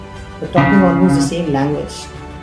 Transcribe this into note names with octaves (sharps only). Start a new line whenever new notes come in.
C#3